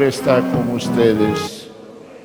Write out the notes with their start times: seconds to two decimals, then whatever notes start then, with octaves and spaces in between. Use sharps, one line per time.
0.16 F#3 C4
0.82 F2 B2 E3 F#3 G#3 B3
1.12 F#2 D#3 G#4